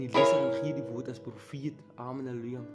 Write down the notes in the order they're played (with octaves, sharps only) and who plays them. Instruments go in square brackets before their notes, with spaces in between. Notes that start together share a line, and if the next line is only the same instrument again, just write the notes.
[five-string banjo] E4 G#4 A#4 C#5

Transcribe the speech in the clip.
Elisa gaan gee die woord as profeet. Amen. Halleluja.